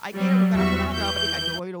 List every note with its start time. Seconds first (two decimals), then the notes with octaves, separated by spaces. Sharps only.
0.14 F#3 G3
0.54 E2 G3 F#4 E5 C#6
0.92 E3 G6